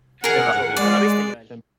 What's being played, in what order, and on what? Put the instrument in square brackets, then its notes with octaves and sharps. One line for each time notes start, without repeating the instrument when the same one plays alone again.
[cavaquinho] G#4 A#4 [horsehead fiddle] F#5
[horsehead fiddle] G#3 [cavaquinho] D5